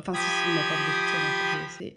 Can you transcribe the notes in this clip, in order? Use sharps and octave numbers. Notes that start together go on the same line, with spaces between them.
F3 G4 B5 D#6 G#6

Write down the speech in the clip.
Enfin, si, si, il m'apporte beaucoup de choses, en fait, je le sais.